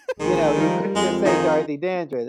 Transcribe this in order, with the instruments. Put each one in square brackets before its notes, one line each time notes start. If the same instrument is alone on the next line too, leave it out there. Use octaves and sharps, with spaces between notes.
[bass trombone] A#1 [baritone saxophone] D#3 [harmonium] G#3 G#4
[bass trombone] F3 [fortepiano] G3 A#4
[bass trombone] F2 [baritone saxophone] G#3 [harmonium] F4
[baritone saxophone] D#3 [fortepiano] D#4 G#4 D#5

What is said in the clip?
You know, you couldn't just say Dorothy Dandridge.